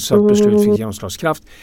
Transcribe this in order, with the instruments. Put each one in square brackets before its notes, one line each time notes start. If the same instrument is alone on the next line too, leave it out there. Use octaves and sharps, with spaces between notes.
[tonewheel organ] G#3